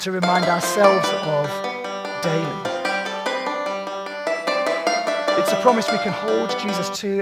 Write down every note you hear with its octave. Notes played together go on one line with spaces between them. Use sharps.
F3 F5
F5
C4 E5
F3 C5
A3 D5
G3 B4
D4
G3
B3
G3
D4
G3
B3
C4 F4
G3 G4
G3 A4
C4 B4
D4
G3
G3
D4
E3 E5
C4 D5
E3 E5
A3 F5
D4 E5
G3 D5
G3 E5
D4 E5
G3 F5
D4
G3
B3
G3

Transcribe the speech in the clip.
to remind ourselves of daily. It's a promise we can hold Jesus to